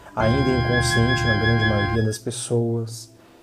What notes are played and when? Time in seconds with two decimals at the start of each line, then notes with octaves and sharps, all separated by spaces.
0.20 D#1 D2 F4 G5 C6 G#6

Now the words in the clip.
ainda inconsciente na grande maioria das pessoas,